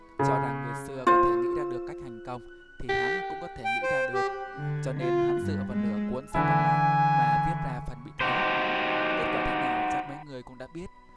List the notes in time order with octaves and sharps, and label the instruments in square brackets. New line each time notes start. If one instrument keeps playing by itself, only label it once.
[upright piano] C#3
[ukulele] F4 C5
[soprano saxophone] G4
[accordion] G5
C5
G4
[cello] D3
F4
G2
G#3
[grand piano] D3 E3 E4 [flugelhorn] G#5
[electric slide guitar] D#4 F#4 G4 C5